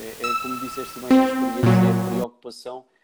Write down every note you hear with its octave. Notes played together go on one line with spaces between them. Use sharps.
E6
C4
A#2 F#3